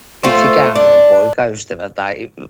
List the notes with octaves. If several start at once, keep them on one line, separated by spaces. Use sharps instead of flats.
A3 F4 C5
D4